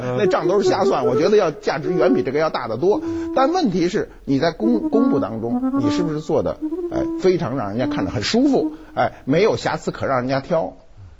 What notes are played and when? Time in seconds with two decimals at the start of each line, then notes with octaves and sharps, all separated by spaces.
0.24 F#4
0.43 F4
0.63 F#4
0.83 G4
1.03 A4
1.13 A4
1.23 G#4
1.83 F#4
2.93 D#4
3.02 E4
4.62 E4
4.72 D#4
4.82 D#4
4.92 C#4
5.50 B3
5.61 C4
5.71 C#4
5.81 D4
6.62 D#4
6.71 E4
6.76 F#4
6.81 F4
6.91 E4
7.80 D4
8.60 D#4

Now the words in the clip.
那账都是瞎算。我觉得要价值远比这个要大得多。但问题是，你在公公布当中，你是不是做的哎非常让人家看着很舒服，哎没有瑕疵可让人家挑。